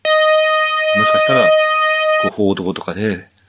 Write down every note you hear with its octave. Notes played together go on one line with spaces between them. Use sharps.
D#5